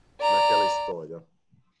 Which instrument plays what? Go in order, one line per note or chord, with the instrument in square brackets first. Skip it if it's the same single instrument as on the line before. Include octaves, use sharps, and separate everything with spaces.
[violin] D5 A#5